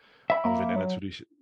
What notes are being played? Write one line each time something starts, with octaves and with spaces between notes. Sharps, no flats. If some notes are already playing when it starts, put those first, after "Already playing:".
E5 B5
A#3
F#3